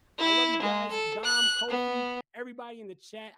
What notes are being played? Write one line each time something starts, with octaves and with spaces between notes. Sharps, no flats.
E4
G#3
A4
F#6
B3